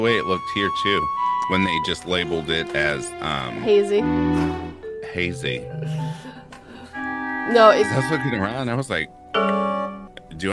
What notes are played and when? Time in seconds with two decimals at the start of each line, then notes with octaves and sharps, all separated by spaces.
0.07 C#6
1.16 B5
2.06 F4
3.98 E2 B3 D4 F#4
4.83 A4
5.18 C3
5.45 B4
5.70 D#3
5.84 D#3
5.98 A5
6.95 C4 D#4 G4 G#5
9.34 G3 C#4 G#4 A4 D5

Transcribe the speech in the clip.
way it looked here too, when they just labeled it as um, Hazy. hazy. No, it's I was looking around. I was like, "Do